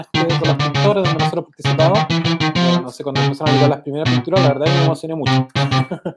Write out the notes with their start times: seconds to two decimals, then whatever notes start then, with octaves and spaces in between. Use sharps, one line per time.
0.15 D#3
0.30 D3
0.44 C#3
0.60 D3
0.75 C#3
1.05 D3
1.20 D#3
1.65 C#3
1.80 C#3
1.95 D#3
2.10 E3
2.26 E3
2.41 D#3
2.56 F3
3.16 C#3
3.46 C3
4.06 B2
4.36 C3
4.66 C#3
5.26 C3
5.56 C#3
5.72 C3